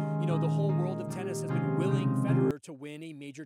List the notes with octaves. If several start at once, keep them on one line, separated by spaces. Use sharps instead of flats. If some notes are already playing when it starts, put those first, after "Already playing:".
Already playing: D#3 G#3 A#3 C#4 F4
A#2 G#3 D#4
D#3 A#3 D#4
D#3 G3 A#3
C3 F3 G#3 C#4 F4
C#3 F3 C4 D#4
C3 D#3 G3 C#4 F4